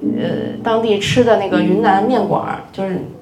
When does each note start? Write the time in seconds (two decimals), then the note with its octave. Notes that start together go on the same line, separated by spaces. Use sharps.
0.01 A#2 G#3 D4
1.50 G#2 D#3 G#3